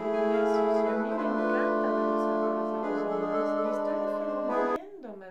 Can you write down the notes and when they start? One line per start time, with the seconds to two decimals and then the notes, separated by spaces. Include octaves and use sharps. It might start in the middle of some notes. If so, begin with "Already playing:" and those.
Already playing: A3 E4 G#4
0.13 G#5
0.33 F5
0.54 E5
0.75 G#4
0.86 B4
0.95 A4
1.10 C5
1.16 A3 D4 F4 B4
1.36 B4
2.41 A4
2.82 G#3 D4 G#4 B4
2.96 A4
3.10 A4
3.21 G#4
3.32 A4
3.56 A4
3.64 B4
3.86 D5
4.06 C5
4.27 C5
4.47 B3 E4 G#4 B4